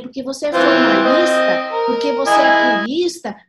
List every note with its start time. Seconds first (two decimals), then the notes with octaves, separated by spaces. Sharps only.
0.53 E3 C4 F4
1.05 C4 D#5
1.72 A#4
2.27 E4 D#5 G#5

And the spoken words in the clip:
Porque você é formalista? Porque você é purista?